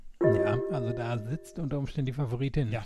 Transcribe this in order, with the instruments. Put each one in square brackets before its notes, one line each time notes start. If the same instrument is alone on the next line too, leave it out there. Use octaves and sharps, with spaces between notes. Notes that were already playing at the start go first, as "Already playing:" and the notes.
[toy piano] F4 G4 D#5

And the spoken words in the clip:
Ja, also da sitzt unter Umständen die Favoritin, ja.